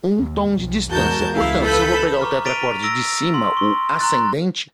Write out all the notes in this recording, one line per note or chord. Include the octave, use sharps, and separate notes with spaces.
D#2
B1
E2 G#2 F#4 A#4 A5 G6
C#2 E4 F5
A4 B4 B5 G6
A#5 C#6 D6 F6
A6 B6 D7 D#7 F7 G7
E6 A#6 D7 G7
C6
C6 C#6
A#5 C6 F#6 A6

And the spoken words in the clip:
um tom de distância. Portanto, se eu vou pegar o tetracorde de cima, o ascendente,